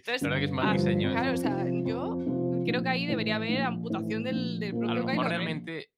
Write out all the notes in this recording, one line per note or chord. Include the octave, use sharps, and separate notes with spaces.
G1
G2 D3 F3
F2
C3 F3
F2
C3 F3
A#1
A2 E3
A#1
A2 E3
A#1
A#2 F3 A#3
A#1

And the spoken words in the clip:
Entonces, la verdad que es mal ah, diseño. Claro, o sea, yo creo que ahí debería haber amputación del, del a propio lo Kylo mejor Ren.